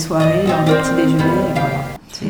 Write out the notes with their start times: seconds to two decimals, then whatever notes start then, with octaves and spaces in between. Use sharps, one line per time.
0.20 F#2 D5 D#5
0.46 C4 D#4 F#4
0.67 C4 A#4 D5
1.19 F2 G3 B3
1.55 C#3 G4 F5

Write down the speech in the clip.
soirées, lors des petits déjeuners. Euh, voilà.